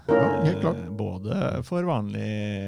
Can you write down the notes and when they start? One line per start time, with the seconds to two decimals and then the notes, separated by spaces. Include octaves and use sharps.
0.09 A3 C#4 E4 F4 A#4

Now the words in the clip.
Ja, helt klart. Eh, både for vanlig